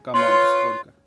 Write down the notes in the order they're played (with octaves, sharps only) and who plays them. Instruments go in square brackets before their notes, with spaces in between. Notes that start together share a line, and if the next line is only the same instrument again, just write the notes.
[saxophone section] F4 B4 C#5 [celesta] C6